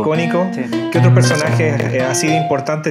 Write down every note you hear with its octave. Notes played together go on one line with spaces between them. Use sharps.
A#3
E4
B2
C5
A#2
F3
F5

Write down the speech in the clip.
icónico. sí. ¿Qué otros personajes eh, así de importante